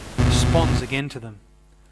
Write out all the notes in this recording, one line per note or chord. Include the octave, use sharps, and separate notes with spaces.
G#1 D#2 B2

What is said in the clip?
responds again to them.